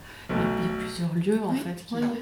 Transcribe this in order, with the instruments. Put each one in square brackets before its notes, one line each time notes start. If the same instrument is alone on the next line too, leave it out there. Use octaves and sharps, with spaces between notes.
[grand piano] B1 B2 A3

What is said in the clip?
il y a, y plusieurs lieux en Oui, fait qui, ouais,